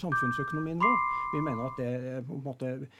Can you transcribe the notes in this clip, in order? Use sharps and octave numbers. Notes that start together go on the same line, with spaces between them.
D6 G6
B5 C6 D6 C7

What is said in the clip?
samfunnsøkonomien vår? Vi mener at det er på en måte